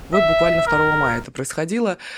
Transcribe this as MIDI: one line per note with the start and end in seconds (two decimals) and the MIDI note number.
0.13 0.63 76
0.66 1.20 70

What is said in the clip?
Вот буквально 2 мая это происходило.